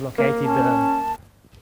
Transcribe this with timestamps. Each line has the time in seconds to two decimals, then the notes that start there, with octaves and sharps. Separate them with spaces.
0.18 A#3
0.45 C#4 A5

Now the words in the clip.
located uh,